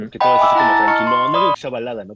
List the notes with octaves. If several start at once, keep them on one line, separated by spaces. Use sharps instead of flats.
D#5 F#5 G5 B5
E5 G#5 D6 E6
E4 F#5 A5 A#5 A6
D#5 C#6 F6 C#7
C6
D5 B5 D#6